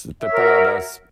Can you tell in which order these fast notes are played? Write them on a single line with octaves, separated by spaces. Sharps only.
E5 C#5 A#4 F#4